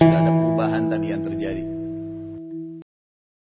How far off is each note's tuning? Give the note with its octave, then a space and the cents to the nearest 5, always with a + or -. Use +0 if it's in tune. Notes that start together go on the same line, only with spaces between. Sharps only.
E3 -15